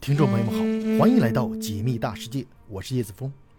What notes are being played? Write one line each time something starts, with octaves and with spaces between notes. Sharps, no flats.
G3
A3
A3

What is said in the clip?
听众朋友们好，欢迎来到解密大世界，我是叶子峰。